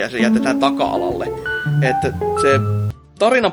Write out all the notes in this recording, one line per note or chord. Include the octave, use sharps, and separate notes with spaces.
A3
C#4
F4
C2
A4
F#6
D3
G5
F2
G#4
E6
G#2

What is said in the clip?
ja se jätetään taka-alalle. Että se tarinan